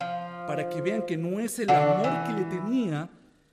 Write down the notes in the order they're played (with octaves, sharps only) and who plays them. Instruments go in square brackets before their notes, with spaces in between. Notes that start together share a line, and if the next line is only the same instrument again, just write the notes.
[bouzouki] F3
D3 D4 F#4 A4
E3